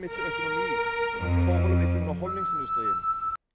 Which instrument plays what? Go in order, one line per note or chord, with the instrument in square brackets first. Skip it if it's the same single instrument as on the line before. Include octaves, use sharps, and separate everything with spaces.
[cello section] A#4
F2
[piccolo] E6